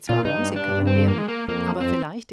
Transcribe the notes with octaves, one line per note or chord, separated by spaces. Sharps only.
A#2 F4
G2 D#4
D4
C4
A#3
G#3
A#3
F2 A#3
C4